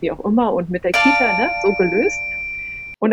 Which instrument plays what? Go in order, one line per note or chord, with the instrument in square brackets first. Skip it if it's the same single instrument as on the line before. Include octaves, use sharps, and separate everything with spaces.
[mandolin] D5 F5 A5 [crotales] D7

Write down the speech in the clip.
wie auch immer und mit der Kita, ne, so gelöst. Und